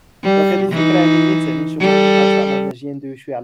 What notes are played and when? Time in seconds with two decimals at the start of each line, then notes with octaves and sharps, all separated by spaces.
0.23 G3
0.72 E3 D#4
1.80 G3 A4